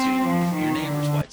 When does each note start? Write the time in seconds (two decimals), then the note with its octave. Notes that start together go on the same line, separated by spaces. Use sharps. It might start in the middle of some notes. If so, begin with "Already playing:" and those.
Already playing: C4
0.25 F3
0.54 D#3
0.84 D3